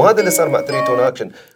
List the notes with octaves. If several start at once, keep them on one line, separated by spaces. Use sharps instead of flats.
D#4 C#5
C#4 D5 D#5 C#6